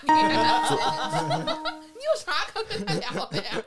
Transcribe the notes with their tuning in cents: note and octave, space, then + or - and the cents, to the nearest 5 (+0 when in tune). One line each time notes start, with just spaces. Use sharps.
D#4 +0 A#5 +0